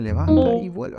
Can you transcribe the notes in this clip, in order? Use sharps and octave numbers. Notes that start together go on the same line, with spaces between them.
F2
F3 D#4
C4
A#3